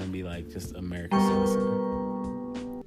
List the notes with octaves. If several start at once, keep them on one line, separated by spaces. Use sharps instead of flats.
B2 G3 G4 A#4 G5 C#6